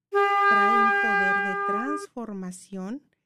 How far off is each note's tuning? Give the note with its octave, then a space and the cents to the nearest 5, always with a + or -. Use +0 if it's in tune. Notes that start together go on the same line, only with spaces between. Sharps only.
G4 +40